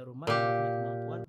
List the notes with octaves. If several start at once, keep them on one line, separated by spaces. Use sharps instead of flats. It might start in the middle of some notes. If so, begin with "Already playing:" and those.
A#2 G4